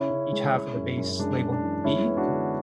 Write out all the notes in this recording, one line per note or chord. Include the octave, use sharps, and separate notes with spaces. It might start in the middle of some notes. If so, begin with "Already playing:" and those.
Already playing: C#3 C#4 E4
C#3
G#3
G#3
F#2
F#2
C#4
G#3 D4
G#3
D4
E3
G#3 C#4 E4
B3
D4 F#4
D3